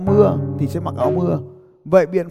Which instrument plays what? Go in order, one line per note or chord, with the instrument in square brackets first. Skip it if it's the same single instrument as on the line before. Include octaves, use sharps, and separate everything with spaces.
[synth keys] G2 C#3
[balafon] F#4 D#5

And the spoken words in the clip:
mưa thì sẽ mặc áo mưa. Vậy biện